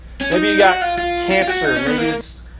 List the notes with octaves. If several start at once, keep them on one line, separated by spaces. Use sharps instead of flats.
C#4
D#4
F4
F#4
F4
F4
F4
F4
F#4
D#4
C#4
B3
A#3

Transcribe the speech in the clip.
Maybe you got cancer. Maybe it's,